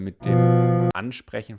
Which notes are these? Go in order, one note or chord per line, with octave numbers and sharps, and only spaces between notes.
B2 F3